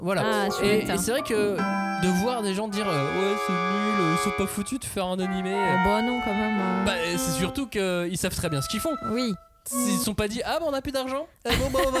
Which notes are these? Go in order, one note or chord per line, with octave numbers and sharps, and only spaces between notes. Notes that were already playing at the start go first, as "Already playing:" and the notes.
F#4 G#4 A#4 C5 D#5
F#5 G5 C#6 D6 F6
E2 A2 C3 F#3 G3 D#4
A#1
D#5 E5 C#6 D6
A1 F2 G#2 B2 D#3 A3
G3 E4 G5
E4 G#4 C#5 F#5 D6
F4 G4
A#4 F#5
A#2 A4
A#2
C4
E5 E6
B3 C#5 C#6